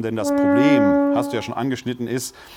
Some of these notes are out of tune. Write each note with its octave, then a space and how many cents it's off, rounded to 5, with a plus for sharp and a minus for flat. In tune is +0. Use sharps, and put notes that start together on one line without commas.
C#4 +35